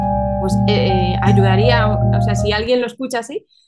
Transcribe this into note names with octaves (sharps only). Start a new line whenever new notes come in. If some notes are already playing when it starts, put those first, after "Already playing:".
Already playing: C2 A#2 G3 D5 G5 G#5
C2
A#2 G3
C2 G5
A#2 G3
F5
C2 D#5
A#2 G3
F5
D#2 D#5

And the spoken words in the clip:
pues, eh, eh, ayudaría, o sea, si alguien lo escucha así,